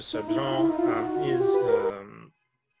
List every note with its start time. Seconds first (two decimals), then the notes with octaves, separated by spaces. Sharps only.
0.13 D#4
0.28 E4
0.41 F4
0.55 E4
0.69 D#4
0.78 F4
0.88 F#4
1.26 F4
1.40 G4
1.54 B4
1.68 A#4